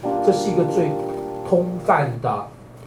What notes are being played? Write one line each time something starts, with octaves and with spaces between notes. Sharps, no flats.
G3 A#3 D4 F4